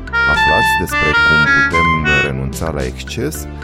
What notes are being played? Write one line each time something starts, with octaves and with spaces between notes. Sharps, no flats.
A#4
A5
D4
A#4
C#4
C6
F#4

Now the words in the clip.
Aflați despre cum putem renunța la exces